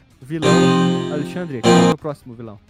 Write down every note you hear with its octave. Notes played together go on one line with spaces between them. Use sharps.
C3 F3 D#4
A#2 F3 C4 D#4